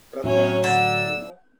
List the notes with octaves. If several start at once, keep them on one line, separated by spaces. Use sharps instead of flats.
A2 F#3 C#4 C#5
D3 E6